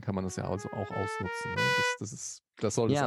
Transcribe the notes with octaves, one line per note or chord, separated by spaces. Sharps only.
F#4
G#4
A4
A#4
B4